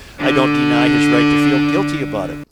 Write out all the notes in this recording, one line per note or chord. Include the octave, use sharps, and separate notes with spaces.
D3 D4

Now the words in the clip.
I don't deny his right to feel guilty about it.